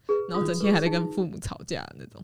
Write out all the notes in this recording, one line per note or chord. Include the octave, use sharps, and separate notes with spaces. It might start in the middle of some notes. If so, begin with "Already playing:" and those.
G#4 B4
F4 D#6
G#4 B4
D#4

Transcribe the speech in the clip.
然后整天还在跟父母吵架那种。